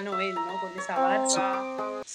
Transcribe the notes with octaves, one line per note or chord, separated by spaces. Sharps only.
E5
A#5
A#5
C#5
C4
D#6
D6
G#3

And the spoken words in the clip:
Noel, ¿no? Con esa barba. Sí,